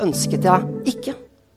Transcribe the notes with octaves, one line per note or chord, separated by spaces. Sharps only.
D3 G#3 B3 D5
C5
B4
A4
A4
B4